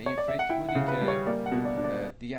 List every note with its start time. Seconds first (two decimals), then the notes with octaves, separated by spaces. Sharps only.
0.06 C#5
0.18 D5
0.28 E5
0.39 F#5
0.49 E4 G5
0.69 F#5
0.75 C#3
0.88 B4
1.02 G3
1.08 C#5
1.27 A#3 D5
1.46 F#5
1.52 B2
1.65 D5
1.77 D4
1.84 D5